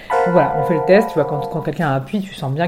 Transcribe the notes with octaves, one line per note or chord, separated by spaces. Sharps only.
A#4 C5 F5 F#5 A5 B5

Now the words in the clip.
donc voilà, on fait le test, tu vois, quand, quand quelqu'un appuie, tu sens bien